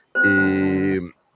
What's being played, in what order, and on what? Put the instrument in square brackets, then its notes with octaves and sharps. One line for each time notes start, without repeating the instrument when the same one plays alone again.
[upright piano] C4 [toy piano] C5
[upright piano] D3
D3